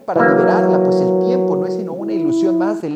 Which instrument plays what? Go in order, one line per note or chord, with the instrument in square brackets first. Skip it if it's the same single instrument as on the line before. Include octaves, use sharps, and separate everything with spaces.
[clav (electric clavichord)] E3 A#3 [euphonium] F#3
[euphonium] E4